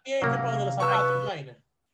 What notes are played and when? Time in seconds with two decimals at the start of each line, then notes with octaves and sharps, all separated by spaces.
0.22 C3 F#3 A#3 C#4 F5
0.80 B4 C#6 E6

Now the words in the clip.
pie que por de los zapatos, vaina.